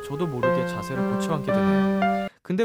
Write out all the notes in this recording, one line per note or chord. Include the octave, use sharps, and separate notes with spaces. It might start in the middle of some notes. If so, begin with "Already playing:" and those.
Already playing: G#4
F3 C5
G3
G3 D5
F5